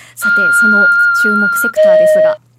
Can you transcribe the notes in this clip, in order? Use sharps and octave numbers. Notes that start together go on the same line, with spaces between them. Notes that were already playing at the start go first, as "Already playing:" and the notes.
F6
D#5